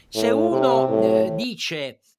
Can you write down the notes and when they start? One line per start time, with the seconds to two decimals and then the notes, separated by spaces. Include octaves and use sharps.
0.15 A2
0.51 C3
0.89 A2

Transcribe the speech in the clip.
Se uno eh, dice